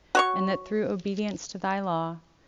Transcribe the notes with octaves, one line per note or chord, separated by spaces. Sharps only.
F#4 C#5 C#6